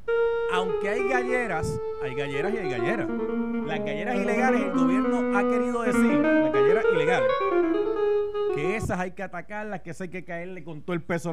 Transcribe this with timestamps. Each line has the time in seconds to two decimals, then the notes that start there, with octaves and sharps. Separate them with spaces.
0.08 A#4
0.53 A4
0.68 G#4
0.83 G#4
0.98 G4
1.13 F#4
1.28 A4
2.34 G#4
2.43 F#4
2.48 G4
2.63 F#4
2.78 F4
2.94 E4
3.08 A#3
3.18 A3
3.28 A#3
3.53 A#3
3.61 A3
3.69 G#3
4.13 G3
4.25 G#3
4.36 A#3
4.47 B3
4.59 C#4
4.73 C4
4.88 C4
5.04 B3
5.85 B3
5.93 A#3
6.09 D4
6.23 D#4
6.53 G#4
6.69 A4
6.84 A#4
6.95 B4
7.06 B4
7.18 C5
7.29 C#5
7.40 G4
7.51 F4
7.63 E4
7.74 G#4
7.85 A4
7.96 G#4
8.34 G#4
8.49 F#4
8.64 F#4